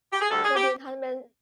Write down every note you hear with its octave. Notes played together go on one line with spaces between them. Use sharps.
G4
G#4
D2 D3 G3 A4
G#4
G4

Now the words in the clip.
那边他那边。